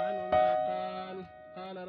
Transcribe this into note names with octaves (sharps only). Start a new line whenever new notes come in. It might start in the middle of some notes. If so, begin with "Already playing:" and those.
Already playing: D#5 F#5
D#5 F#5